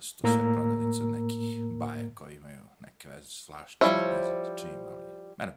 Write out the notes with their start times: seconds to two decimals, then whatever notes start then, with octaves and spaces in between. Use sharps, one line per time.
0.24 A2 A#3 A#4 A#5 E6
3.81 F3 G3 A3 E4 C#5